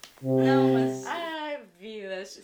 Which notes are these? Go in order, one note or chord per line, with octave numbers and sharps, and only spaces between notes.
C3